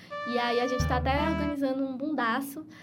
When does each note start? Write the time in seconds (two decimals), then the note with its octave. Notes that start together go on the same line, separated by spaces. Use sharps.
0.12 D5
0.79 D#2 C#3
1.17 D#2 G3 E4